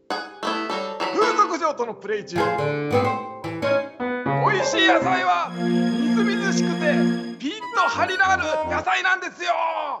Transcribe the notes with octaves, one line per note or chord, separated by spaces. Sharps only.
G#4 F#5
A3 B3 E4
F#3 G3 A4
E3 F#3 A#5 B5
A#3 E4 F4 A4 B4
F3 G#4 C5
D3
G#2 B3 C4
C5
E3
C#4 D#4 C5
B3
C#3
G#3
C5
E4
C5
C3
F3 A#3 G#6
B5
A#4
G2
F#6
F2
D#4
F2